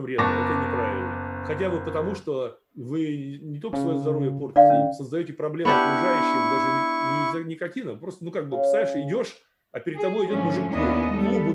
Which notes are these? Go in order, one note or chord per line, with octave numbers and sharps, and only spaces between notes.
F#1 B3 A5 C#6 D6 A#6
C#3
D3 D5 F5
C#4
B3 D4 E4 G4 C#6
C#3
G#4
G#2 D3 F3 A3 C#4
D#2 B3 C#4 D4 E4 D#5
G3 G#3 B3 A4